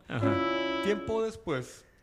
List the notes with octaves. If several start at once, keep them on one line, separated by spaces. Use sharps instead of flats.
C#4 E4 F4 D5